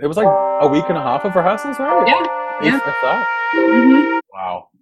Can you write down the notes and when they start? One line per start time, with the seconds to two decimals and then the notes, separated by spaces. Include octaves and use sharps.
0.22 C4 G4 D5 G5 A#5 D6
1.05 D4
1.88 C5 F5 A#5 D6
2.70 A#4
3.53 E4 G4 C5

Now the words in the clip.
It was like a week and a half of rehearsals, right? Yeah, If, yeah. if that. Mhm. Wow.